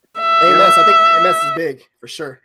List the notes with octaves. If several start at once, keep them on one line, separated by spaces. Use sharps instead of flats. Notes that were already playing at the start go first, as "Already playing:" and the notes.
E5